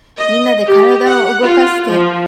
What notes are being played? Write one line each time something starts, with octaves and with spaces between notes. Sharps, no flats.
D#5
G4
F#5
F4
F3